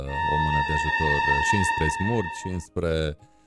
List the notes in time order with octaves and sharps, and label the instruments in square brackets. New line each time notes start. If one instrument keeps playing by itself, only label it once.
[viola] A5 A#5